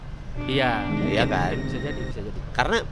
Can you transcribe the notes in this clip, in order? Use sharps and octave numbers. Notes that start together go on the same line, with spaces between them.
B2 D4
C3 D#3 G#3 A#6